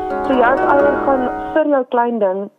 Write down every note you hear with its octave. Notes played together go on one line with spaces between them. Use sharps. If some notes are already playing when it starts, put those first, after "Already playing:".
Already playing: D#4 F#4 G#4
G#3 C#4
G#3 C#4
D#4
A#2
F#4
A#2
G#3 G#4